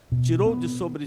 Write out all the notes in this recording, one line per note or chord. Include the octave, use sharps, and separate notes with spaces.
B2
B3